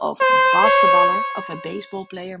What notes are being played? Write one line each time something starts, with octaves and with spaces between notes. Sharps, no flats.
C5
C#5